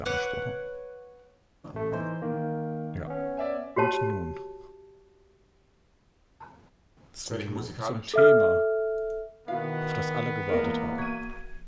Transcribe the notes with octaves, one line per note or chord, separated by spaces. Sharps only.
B4 C#5 F#5 D6
A1 A3
E3 D#4 C5
D#3 A#3
B3 C#4
D5 E5 G#5
F#4 G4 C#5 A5
A4 E5 F6
B2 D#3 B3 E4 F5
E2 E3 G#3 A#3 A#4 D#5
F#4 E5 G#6 D#7